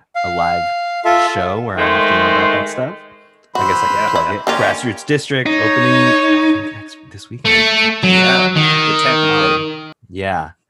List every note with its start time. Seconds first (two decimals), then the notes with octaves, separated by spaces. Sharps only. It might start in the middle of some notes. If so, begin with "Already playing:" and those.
0.15 F5
1.05 F4 A4 E5
1.76 D#3 G#3 A3 C5
3.55 E3 F#4 C5 B5
4.16 E4
4.47 D3 A#3 C#4 F4 G4
5.46 D#4 C#5
7.45 A3
8.04 F#3
8.56 D#3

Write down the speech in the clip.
a live show where I have to know about that stuff. I guess I can Yeah, plug that- it. Grassroots District opening, I think next this weekend. Oh Jesus! yeah. fuck. The tenth, right? Um, yeah,